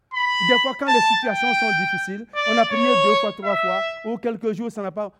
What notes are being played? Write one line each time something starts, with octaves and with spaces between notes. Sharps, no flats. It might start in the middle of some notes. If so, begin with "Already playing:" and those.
B5
A5
G5
D5
C#5
E5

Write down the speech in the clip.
Des fois, quand les situations sont difficiles, on a prié deux fois, trois fois, ou quelques jours, ça n'a pas.